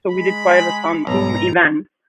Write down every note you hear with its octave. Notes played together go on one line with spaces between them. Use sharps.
G#3 B5
B1 G#2 A#5